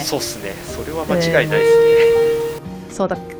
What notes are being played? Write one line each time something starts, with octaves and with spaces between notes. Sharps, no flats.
A#4